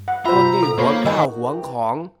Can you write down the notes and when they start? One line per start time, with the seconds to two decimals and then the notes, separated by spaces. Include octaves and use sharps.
0.08 F#5
0.26 F4 C5 E5 A#5
0.63 A4
0.78 A#3 C5 C#5 F5 B5
1.05 D#3 A#4 D#5 G#5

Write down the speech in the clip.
คนที่หวงข้าวหวงของ